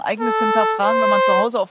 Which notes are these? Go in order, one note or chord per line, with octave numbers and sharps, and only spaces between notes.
A4
C5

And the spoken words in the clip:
eigenes Hinterfragen, wenn man zu Hause auf